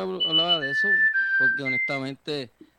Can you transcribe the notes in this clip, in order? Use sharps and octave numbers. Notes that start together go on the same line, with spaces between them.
F#7
A6
G6
C7